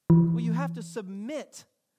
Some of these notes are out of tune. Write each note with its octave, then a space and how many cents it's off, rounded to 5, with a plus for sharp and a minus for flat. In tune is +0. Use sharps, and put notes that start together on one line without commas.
E3 +25